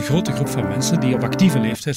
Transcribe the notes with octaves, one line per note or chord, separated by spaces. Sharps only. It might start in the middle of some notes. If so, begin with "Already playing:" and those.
Already playing: D4
A3
C2
C3
D4
A3
C2
C3
D4
A3